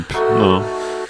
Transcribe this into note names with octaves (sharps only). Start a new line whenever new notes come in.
A3 D#4 F#4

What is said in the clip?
Ape, no.